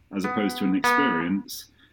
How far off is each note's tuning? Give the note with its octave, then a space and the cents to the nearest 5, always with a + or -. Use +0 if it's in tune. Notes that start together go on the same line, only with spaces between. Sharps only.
B3 +10
B3 -30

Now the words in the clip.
as opposed to an experience,